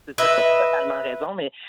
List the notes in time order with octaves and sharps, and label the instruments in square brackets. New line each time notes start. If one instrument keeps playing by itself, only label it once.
[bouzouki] B4 D#5 E5